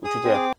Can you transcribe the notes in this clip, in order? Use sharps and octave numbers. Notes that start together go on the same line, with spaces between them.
G#4 D#6
C4
D6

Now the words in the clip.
určitě